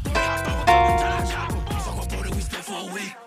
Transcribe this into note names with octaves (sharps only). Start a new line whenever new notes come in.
E4 B4 C5 G5
F4 F#4 A#4